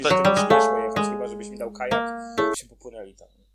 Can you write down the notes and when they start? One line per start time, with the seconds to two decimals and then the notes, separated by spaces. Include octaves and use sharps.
0.10 F#3
0.25 G3
0.37 G#3
0.50 A3 A4 C#5 F5 G#5
0.96 G#3
1.91 A#3
2.38 A3 E4 G#4 C#5